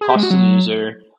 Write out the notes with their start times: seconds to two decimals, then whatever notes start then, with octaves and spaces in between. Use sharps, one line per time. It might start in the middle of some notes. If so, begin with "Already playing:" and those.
0.01 G#4
0.08 G4
0.16 G#3
0.23 F#4
0.30 F#3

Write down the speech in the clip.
cost to the user